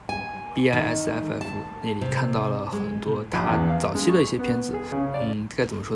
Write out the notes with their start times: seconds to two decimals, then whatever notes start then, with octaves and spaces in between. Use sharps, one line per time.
0.09 G#5
0.73 D#3
1.41 A5
2.01 C3
2.72 G#3
3.33 A#1
3.49 E2
3.69 F5
3.95 G#3
4.09 C#6
4.39 B3
4.74 G#4
4.92 C#3
5.14 D5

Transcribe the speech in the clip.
BISFF 那里看到了很多他早期的一些片子。嗯，嗯该怎么说？